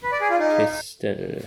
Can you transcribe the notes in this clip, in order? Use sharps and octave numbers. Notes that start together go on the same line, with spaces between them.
B4
D5
G#4
F4
D#4